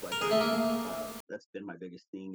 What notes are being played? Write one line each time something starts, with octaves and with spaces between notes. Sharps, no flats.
A#4
G#4
A3
A#3